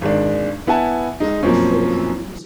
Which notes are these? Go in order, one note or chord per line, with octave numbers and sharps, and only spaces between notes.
G#1 G#3 D4
B3 E4 F#5 G#5 A5
G#3 D#4
F#2 B2 F3 A#3 C4 C#4